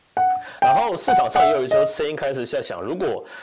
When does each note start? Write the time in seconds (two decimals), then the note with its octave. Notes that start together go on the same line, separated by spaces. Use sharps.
0.17 F#5
0.62 G5
1.08 F#5
1.36 F#5
1.40 E5
1.71 D#5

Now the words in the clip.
然后市场上也有一些声音开始在想，如果